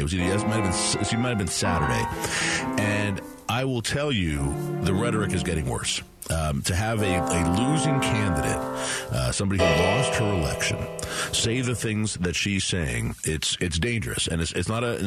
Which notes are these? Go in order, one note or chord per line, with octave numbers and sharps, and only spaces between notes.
F3 G#3 B3 E4 C5
F4 G4 F5
D#2 G#2 B4 A#5 C#6 F#6
G5 A#5 F#6
E3 A3
E3
E2 C3
F2 D4 B4
D3 F#3 F4
C3 G3 A3 C4
G#2 D3 E3 E4 G4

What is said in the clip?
It was either it might have been it might have been Saturday, and I will tell you the rhetoric is getting worse. Um, to have a, a losing candidate, uh, somebody who lost her election, say the things that she's saying, it's it's dangerous, and it's it's not a, an